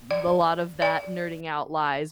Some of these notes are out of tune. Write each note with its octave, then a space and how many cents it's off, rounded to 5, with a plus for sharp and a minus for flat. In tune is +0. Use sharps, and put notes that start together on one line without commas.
D5 +0
D5 -20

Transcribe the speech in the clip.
a lot of that nerding out lies.